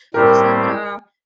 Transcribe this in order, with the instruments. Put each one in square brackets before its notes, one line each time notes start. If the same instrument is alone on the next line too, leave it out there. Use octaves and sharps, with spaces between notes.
[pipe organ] A2 G3 C4 G4 C5 [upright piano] A#4